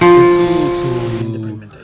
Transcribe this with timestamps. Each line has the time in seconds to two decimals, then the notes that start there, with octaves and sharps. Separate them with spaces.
0.01 F3